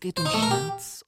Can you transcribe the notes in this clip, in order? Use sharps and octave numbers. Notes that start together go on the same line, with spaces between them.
C5
D#4
A3
A#4
G4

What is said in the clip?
geht um Schmerz